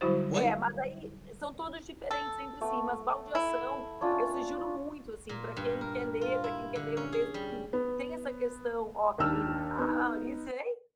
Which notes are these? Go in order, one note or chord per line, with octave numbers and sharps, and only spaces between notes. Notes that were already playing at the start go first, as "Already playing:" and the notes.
D3 F#3 G3 E4 F#4 C5
A4
A3 B3
E4
C#4 D4 F4
A#2
G2
A#4
F4
E4
D3
C#4
G#4
G3
B3
D#2 D4 D#4 E6 F6
B3 D#4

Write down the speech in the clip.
Oi? É, mas aí são todos diferentes entre si, mas baldeação, eu sugiro muito, assim, para quem quer ler, para quem quer ler um texto que tem essa questão, ó, que lindo. Ah, Maurício, hein?